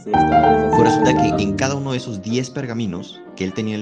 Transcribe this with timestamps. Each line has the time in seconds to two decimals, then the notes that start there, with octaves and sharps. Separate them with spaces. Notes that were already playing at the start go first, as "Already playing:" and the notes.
0.14 D#2 G5
0.32 F5
0.43 A3 G5
0.73 D#3 A5
0.87 G5
1.02 D#2 A5
1.17 F5
1.32 G2 D#5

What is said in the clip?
está Por eso que en cada uno de esos 10 pergaminos que él tenía en